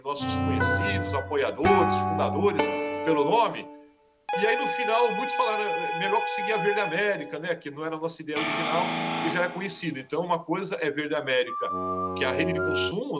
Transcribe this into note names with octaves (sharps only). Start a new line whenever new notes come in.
F#2 B2 D3 C4
G2 B4
G2 F#4 F#5 G#5
D4 A4
B4 G#5
E2 A2
D6
F#2
C#5
F6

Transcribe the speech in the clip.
nossos conhecidos, apoiadores, fundadores, pelo nome. E aí, no final, muitos falaram, é melhor conseguir a Verde América, né? Que não era a nossa ideia original, porque já era conhecida. Então, uma coisa é Verde América, que é a rede de consumo,